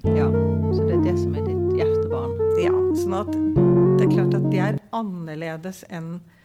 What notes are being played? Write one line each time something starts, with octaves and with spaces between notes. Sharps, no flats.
F#2 D#3 A3 A4
A#4
A4
F#4
A4
F4
D#4
F4
A4
F#4
F4
F#4
A4
A#4
A4
F4
F#4
D#4
F4
D#4
C#3 F#3 A#3 F4
F4
F#4
D#4
F4
D#4